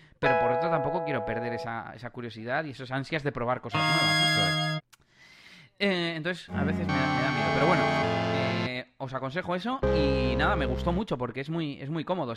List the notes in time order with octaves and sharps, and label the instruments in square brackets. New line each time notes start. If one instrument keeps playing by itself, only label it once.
[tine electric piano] B4 E5 G#5
[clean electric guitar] D#3 [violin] F5 G#6
[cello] F#2 G#3
[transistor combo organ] D3 G5 C#6 [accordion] C4 [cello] D4
[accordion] F2 A3 [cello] G#4
[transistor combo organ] A2 F3
[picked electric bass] C2 [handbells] G#4 C5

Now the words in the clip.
pero por otro tampoco quiero perder esa, esa curiosidad y esas ansias de probar cosas nuevas, ¿no? Claro. Eh, entonces, a veces me, me da miedo. Pero bueno, eh, os aconsejo eso y nada, me gustó mucho porque es muy, es muy cómodo.